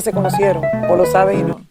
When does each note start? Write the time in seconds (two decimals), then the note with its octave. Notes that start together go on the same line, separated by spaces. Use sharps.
0.13 C#3 F#3
0.25 F#5
0.34 G#5
0.42 C#2 A5
0.63 E5
0.73 B2 A3
0.83 D#5
1.03 D#2 B4
1.33 C#3 E3 G#3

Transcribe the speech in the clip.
se conocieron, o lo sabes y no.